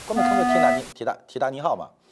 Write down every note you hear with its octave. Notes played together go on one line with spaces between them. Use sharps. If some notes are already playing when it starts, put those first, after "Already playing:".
B3 F5
E5